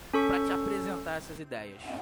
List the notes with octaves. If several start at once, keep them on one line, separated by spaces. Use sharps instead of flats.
C#4 A4 C#6